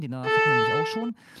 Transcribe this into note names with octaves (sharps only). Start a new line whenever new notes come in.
A4